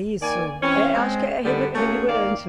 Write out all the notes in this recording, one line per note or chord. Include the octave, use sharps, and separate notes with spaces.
D#3 A#3 D5 G#5
E3 C4 C#4
G#3 C4
D3 D#3 G3 B3
A3 A#3 C#4 F#4 G#4
D#3 A#3 D5 F5